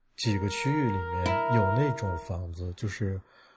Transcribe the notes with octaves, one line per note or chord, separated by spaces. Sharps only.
A#4
E4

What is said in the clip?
几个区域里面有那种房子，就是